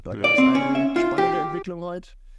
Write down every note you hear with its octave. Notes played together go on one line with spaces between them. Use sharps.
D5
C4
C#4
E5
F4
G4